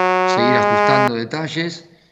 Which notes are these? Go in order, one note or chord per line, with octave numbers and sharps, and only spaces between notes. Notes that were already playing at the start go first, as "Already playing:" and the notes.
Already playing: F#3
G#3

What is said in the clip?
seguir ajustando detalles